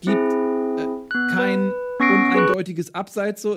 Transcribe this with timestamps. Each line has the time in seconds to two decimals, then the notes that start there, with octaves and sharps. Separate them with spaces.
0.07 C4 E4 G#4
1.11 B3 F#6
1.39 B4
1.99 B3 C#4 C#6 A#6 C7 D7
2.34 G#4 B4 C#6 F#6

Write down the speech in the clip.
gibt äh, kein uneindeutiges Abseits so.